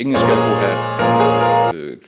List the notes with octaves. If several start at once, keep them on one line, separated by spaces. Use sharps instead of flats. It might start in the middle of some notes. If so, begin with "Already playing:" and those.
A#2 F3 G#3 C#5
A#4
G#4 C#5
A#2 F3 G#3 F4 A#4
G#4 C#5
F4 A#4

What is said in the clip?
ingen skal kunne have øh,